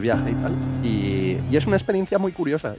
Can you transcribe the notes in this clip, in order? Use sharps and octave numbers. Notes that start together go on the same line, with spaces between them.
F#1 C3 C4 D4